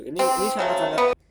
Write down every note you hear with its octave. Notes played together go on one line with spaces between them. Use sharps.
C4
C#3 F#3 A3
B3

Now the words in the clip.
Ini ini sangat sangat